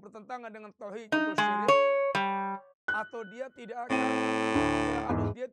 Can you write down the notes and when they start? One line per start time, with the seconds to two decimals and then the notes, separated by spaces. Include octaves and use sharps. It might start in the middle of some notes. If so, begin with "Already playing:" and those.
1.12 D#4
1.38 G#3
1.68 C#5
2.15 G3
2.88 F#6
3.90 A2 C4 D#7
4.55 D2
5.09 E2 G#2